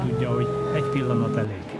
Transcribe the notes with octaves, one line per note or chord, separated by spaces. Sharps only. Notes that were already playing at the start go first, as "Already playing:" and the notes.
Already playing: C2 C3 F3
A4
G#4
D3 G#3 B3